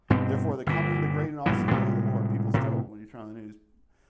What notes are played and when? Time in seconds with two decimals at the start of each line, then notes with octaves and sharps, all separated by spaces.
0.10 G2 B2 C4
0.67 G1 A#2
1.46 A#1 G2 B2 E3
1.71 A2 C3 G3 G#3
2.54 A2 C3